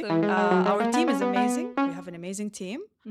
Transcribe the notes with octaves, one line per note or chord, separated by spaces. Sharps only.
E3
G#3
G#3
F#3
G#3
A#3
B3
C#4
B3
B3
C#4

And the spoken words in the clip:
awesome. Uh, our team is amazing. We have an amazing team.